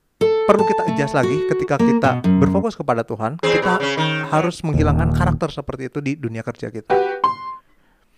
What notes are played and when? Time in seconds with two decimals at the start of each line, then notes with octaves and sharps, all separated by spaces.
0.21 A4
0.59 A5
0.88 A3
1.23 F#4
1.79 A#3
2.04 B2
2.24 F#2
3.43 E2 C4 G#4
3.62 B2
3.80 C#3 C#4
3.97 D#3
4.33 F#3
4.74 D#1 D#2
6.90 F#4 G4 B4
7.24 C6